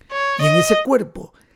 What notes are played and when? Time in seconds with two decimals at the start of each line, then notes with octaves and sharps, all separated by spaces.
0.12 C#5
0.42 D#5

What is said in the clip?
Y en ese cuerpo